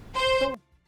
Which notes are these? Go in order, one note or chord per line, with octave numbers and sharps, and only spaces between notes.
C5